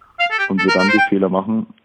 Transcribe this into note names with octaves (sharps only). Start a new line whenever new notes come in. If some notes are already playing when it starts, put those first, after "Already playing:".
F5
A4
G4
A4
A#4
A#4
C5
G5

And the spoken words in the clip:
und wir dann die Fehler machen.